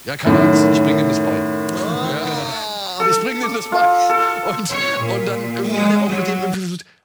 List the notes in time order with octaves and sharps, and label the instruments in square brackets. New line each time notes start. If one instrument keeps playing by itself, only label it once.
[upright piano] F#2 A2 D#3
[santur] A4
D6
F4
A4
[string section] C#5
A#2
G#3
F#3